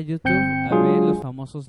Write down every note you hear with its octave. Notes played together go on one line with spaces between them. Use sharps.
G1 C4 G5 G6 C#7
F#3 G#3 D4 F4 G#4